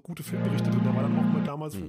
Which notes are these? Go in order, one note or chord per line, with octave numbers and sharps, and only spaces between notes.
A#2 F3 G#3